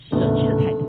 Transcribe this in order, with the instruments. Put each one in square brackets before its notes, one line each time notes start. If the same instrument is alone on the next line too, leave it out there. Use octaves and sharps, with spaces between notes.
[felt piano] F#1 B3 [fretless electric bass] D#2 A2 D4 [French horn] A3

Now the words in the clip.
舍弃的态度？